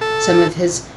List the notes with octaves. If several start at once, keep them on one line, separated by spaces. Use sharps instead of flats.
A4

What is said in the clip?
some of his.